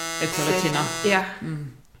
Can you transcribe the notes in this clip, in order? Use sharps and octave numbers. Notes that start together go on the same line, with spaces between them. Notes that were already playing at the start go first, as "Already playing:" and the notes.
Already playing: E3
F#3
E3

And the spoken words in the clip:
et see oled sina? jah mm.,